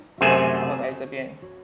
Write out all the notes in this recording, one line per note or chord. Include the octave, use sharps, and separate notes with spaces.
F#2 C3 A3 G#4 C5 G#5